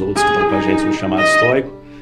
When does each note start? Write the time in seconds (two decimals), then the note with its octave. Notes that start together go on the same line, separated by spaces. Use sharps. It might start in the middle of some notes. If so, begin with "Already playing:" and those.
0.16 G#4
0.51 D#4
1.18 D#5